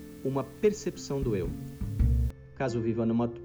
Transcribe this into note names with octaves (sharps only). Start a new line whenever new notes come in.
B2
C#3 A#3
G#2 C#3
C2 A#2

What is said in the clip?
uma percepção do eu. Caso viva numa